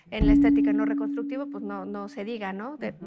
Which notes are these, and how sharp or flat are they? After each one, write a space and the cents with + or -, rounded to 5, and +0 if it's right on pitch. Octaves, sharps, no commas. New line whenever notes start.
C#4 +45